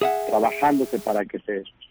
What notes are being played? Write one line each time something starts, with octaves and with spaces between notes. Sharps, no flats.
G#4 E5 F#5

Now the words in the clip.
trabajándose para que se,